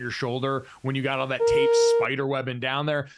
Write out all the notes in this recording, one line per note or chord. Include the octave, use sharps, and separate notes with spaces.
A#4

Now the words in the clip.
your shoulder when you got all that tape spider webbing down there.